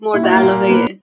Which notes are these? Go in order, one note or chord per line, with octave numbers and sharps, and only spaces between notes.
A#2 E4
F#4
A#3 A#4
A#2
A#2 B3 B4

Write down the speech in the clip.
مورد علاقه